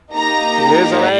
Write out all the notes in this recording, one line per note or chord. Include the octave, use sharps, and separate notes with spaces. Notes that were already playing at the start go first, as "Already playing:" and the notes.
A#3 D#4 G4 A#5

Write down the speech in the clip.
Beleza, E aí?